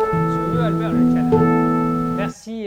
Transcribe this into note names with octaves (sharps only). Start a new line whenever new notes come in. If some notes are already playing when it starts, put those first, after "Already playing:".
Already playing: A4
E3
E3
B3
E3 A4